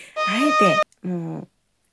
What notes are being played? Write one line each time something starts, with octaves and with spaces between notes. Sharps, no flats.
D#5
D#5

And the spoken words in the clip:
あえてもう